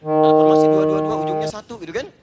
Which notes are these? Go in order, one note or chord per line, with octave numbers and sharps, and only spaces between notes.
D#3